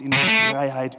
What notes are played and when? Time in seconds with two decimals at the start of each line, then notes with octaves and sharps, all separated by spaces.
0.12 C3
0.17 C#3
0.22 F#3
0.27 A3